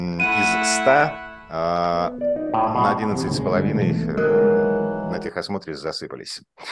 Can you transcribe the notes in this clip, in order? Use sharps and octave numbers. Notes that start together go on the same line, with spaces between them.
A3 E4 F#5 D#7
B3
D5
D#4
A2
B2
A1 C3
D#2 G#2 C#3
G#3
G2 D3 G#3
B1 B2 E3 A3
D#3 E3 F#3 G#3 A#4 F#6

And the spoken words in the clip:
из 100 на 11,5 э, на техосмотре засыпались.